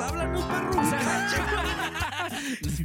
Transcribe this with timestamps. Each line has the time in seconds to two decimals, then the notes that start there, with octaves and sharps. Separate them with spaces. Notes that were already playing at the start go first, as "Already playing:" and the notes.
Already playing: F2
0.21 C3
0.50 D2
0.78 A#2 A5
1.06 A#1
1.35 C#3
1.63 E2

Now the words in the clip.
háblanos, perro. We got you.